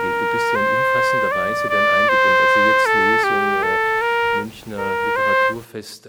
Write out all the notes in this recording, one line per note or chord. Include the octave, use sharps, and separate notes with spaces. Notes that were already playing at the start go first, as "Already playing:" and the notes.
Already playing: A#4
C5
D5
D5
C5
A4
G4
A4
A#4
A#4
C5